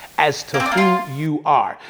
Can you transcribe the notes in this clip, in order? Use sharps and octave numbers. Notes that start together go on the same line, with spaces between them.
A#3
C4
D4
A#3
F4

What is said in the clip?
as to who you are.